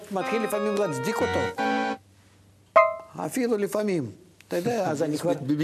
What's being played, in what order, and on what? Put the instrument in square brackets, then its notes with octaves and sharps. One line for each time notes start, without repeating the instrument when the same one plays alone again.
[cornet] C4 [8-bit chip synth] D#6
[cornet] C#5
A#4
[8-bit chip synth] F#2 F#5 B6
[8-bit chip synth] A3 C#4 B4 [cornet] G5
[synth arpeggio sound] D#5 E5 C6 D#6 E6 C7